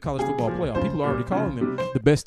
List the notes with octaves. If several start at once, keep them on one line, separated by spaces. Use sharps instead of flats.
C#3 G3 G#4
A#2 F3
C#3 F3 C5
A#2 G3
C#3 F3
C3 G3
C5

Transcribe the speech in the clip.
college football playoff. People are already calling them the best